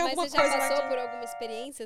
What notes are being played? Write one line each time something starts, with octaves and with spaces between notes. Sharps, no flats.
D5 F5 F#5 A#5 E6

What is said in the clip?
alguma mas você já coisa lá passou que- por alguma experiência,